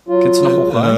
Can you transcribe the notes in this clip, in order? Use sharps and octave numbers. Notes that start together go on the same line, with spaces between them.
F#3 F4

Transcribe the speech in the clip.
Kennst du noch Hochrhein?